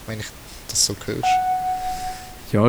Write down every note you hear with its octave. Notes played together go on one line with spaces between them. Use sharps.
F#5